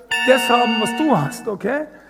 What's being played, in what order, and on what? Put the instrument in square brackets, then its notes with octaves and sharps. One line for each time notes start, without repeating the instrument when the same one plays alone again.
[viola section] A#3 F#5 [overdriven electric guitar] A#5 [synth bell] A6 E7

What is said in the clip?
das haben, was du hast, okay?